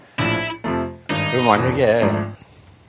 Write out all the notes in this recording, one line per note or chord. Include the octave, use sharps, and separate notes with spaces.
A#1 A2 F3 E4
F2 C3 F3 A3
G#1 G2 D#3 D#4
F#1 E2 B2
G#1 G#2 F3 A3 D4